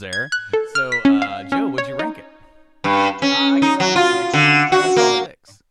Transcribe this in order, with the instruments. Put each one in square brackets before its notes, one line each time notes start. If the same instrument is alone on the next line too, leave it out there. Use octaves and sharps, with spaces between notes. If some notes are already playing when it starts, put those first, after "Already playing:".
[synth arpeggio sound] G#6
F#6
A4
F6
B6
C#4
F5
C#4
C#5
D#4
[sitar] G2
C#4
D#4
F#3
F4
D3
F#4
A#3